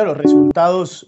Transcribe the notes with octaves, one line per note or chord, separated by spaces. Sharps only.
D4 F#4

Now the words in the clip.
a los resultados